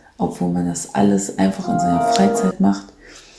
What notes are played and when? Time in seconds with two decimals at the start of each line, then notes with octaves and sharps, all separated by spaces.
1.63 F4 G4
1.79 G#4
1.92 A#3 E4 A#4
2.04 C#3 E3
2.21 D#5
2.34 B3 C#4 G#4 F5